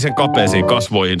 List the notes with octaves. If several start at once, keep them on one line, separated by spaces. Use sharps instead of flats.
G5
D3 F#5
F#5
E5
F#2
D5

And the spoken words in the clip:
sen kapeisiin kasvoihin